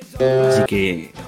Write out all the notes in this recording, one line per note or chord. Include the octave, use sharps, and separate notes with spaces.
C3
G#3